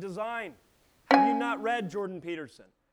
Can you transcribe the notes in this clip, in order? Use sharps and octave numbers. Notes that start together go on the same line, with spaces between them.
C#4 G#5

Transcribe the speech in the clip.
design. Have you not read Jordan Peterson?